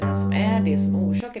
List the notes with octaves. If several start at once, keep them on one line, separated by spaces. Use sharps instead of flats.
G2